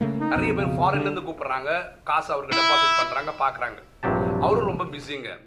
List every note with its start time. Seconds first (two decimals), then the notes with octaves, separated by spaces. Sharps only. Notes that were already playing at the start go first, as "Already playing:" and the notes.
0.01 C#3 A3 A#3
0.20 D#4
0.36 B1 F2 B2
0.57 C#3
0.94 D3
2.53 E4
4.03 A#1 G2 C3 F#3 G4 A5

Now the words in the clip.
நிறைய பேர் ஃபாரின்லேருந்து கூப்பிட்றாங்க. காசு அவருக்கு டெபாசிட் பண்ணுறாங்க பார்க்குறாங்க அவரும் ரொம்ப பிஸிங்க